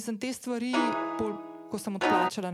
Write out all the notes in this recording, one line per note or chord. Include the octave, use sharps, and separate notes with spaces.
E3 G#3 D#4 G#4
B2 F#3 B3 D#4